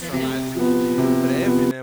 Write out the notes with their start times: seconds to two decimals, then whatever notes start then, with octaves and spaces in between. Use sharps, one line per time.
0.13 C3
0.55 F3 B3
0.98 C3
1.41 F3 B3